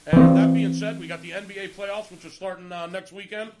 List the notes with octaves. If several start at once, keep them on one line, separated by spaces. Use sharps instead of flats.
E3 C4